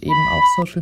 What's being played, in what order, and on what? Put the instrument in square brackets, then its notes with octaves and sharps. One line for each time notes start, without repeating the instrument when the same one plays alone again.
[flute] B5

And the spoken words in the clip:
eben auch Social